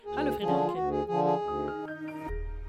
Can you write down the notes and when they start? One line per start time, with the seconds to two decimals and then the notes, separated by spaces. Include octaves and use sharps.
0.05 D2 G#4
0.40 D3 F3 G#4
0.48 C#4
0.57 D4
0.65 F4
0.74 D2 F#4
0.90 G#4
1.07 D3 F3 G#4
1.25 G#4
1.42 D2